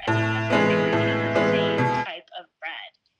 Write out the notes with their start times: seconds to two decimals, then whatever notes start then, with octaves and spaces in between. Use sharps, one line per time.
0.07 A2
0.50 E3 G#3 B3
0.93 A2
1.35 E3 G#3 B3
1.78 B2